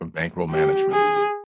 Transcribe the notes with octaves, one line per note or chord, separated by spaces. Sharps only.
G4
G#4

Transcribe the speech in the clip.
of bankroll management.